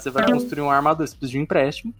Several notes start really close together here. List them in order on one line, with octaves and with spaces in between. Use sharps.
A3 G3 B3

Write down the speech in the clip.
Você vai construir uma armadura, você precisa de um empréstimo.